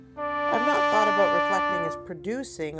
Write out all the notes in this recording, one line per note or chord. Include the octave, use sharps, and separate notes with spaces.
D4 D5